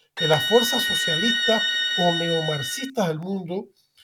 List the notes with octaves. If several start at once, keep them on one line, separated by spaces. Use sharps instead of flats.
F#6 A#6